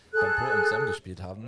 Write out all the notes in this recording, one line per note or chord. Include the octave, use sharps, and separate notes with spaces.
G#4 A4 F#6